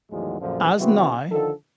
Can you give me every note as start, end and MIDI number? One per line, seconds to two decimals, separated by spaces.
0.11 0.38 40
0.11 0.38 45
0.11 0.38 51
0.11 0.38 53
0.11 0.38 54
0.11 0.38 56
0.40 0.68 34
0.40 0.68 42
0.40 0.68 46
0.40 0.68 50
0.40 0.68 53
0.79 1.12 49
0.79 1.12 52
0.79 1.12 59
0.79 1.12 60
0.79 1.12 64
0.79 1.12 66
1.31 1.51 50
1.31 1.51 51
1.31 1.51 53
1.31 1.51 69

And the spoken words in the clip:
As now,